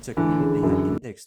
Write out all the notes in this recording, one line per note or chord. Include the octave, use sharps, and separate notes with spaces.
D3 E3
C#3
F#2